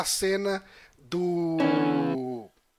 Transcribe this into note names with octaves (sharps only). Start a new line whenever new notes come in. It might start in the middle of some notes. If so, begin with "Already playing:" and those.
E3 B3 C#4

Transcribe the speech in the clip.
a cena do.